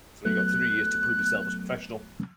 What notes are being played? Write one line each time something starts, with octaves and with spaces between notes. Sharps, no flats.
F#3 A3 B3 F#6